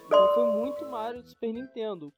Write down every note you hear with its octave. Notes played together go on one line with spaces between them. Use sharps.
A4 D5 C6